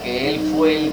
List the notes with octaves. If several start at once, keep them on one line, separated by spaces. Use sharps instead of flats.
D#4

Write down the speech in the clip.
que Él fue el